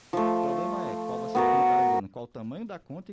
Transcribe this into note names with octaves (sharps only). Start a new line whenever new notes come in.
F3 A3
B3 F#4 A#4